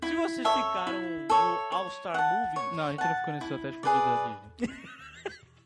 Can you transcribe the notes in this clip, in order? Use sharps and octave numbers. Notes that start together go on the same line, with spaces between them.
E4
A4 C#5 E5
E4
A4 C#5 E5
C#5
F#5 A5
C#5
F#5 A5
E4
G#4 B4 D5